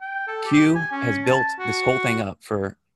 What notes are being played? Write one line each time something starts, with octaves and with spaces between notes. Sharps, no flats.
G5
A4
G4
G#5
C#4
A5
F#4